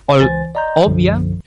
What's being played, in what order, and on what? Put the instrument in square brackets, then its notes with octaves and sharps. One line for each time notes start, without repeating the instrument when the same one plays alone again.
[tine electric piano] C#2 E3 C5 G#5 A6
D5 D#5 A#5 C6 G6
B1 F#2 D3 F3